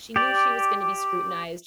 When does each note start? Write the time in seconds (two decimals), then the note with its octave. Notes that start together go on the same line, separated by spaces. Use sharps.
0.16 G4 D5